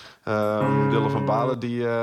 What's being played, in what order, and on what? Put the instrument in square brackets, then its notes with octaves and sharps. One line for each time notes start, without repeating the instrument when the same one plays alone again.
[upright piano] C#3